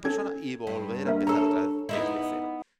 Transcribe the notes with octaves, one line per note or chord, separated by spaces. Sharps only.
C#4 A4 G#6
G2
A#3 A#4 E5
C#4 A4 A#5 E6
B3 D#4 E4